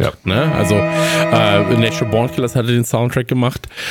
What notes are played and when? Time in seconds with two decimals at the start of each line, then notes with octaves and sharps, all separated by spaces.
0.29 E3 D#5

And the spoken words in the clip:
Ja. Ne? Also äh, Natural Born Killers hat er den Soundtrack gemacht.